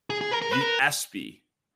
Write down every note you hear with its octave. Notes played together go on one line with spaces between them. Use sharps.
G#4
G#4
A#4
A#4
B4 F#6 A#6 E7
A#4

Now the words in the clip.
the ESPY